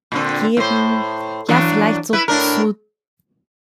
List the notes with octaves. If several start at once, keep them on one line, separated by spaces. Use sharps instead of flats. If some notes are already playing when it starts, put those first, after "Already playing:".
A#2 D3 C4
A2 C5
E3 F#3 D4
E4 B4
A2 D4 A#4